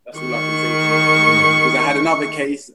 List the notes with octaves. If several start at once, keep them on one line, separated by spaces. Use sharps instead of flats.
D#3 C#6